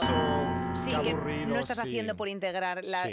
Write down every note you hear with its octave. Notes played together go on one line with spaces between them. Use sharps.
F#1 F2 B2 A#5 F#7